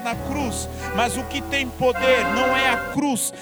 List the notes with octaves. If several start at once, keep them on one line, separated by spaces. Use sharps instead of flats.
D#1
G4 B4
A2
G2 C5 F5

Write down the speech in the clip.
na cruz, mas o que tem poder não é a cruz,